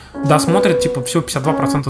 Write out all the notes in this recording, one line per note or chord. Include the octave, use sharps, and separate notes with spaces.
C#4
B3
C#4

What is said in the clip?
досмотрит, типа, все 52%